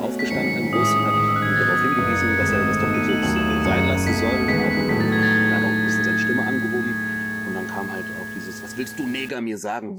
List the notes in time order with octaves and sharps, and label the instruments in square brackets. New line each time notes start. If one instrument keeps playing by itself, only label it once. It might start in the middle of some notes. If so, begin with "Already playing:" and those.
Already playing: [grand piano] B2 A3 C#4 F#4
[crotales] B6
[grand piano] G#2 D#3 F#3 C#4 [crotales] C#7
[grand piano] A2 E3 G#3 C#4 E4 [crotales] D#6
[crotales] D#6
D#6
[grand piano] A1 G#2 D#3 [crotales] D#6
[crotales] E6
F#6
G#6
[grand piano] B2 F#3 B3 [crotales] A6
[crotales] D#7
[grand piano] F#1 F#2 C#3 F#3 B3 [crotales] C#7
[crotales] D#7
C#7
[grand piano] G#1 G#2 D#3 A3 [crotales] E7
[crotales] E7
[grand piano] B2 A3 D#4 [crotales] E7
[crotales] D#7
F#7
[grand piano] D#2 D#3 F#3 A3 [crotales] F#7
[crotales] E7
D#7
[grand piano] F#1 F#2 C#3 F#3 [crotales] C#7
[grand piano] C#2 B2 A3 [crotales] B6
[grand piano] E2 D#3 G#3 B3 [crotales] B6
[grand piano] A2 F#3 A3 D#4 [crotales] B6
[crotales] A6
G#6
A6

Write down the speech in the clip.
aufgestanden im Bus und hat ihn darauf hingewiesen, dass er das doch bitte sein lassen soll. Auch ein, er hat auch ein bisschen seine Stimme angehoben und dann kam halt auch dieses, was willst du Neger mir sagen?